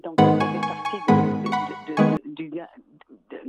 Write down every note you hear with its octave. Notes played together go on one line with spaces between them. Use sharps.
G#2 D#3 G#3 B3 F#5 B5
G#5 C#6
G#5 C#6
G#5 C#6
G#2 D#3 G#3 B3 F#5 B5
C#6
F#5 B5
D#3 G#3 B3 G#5 C#6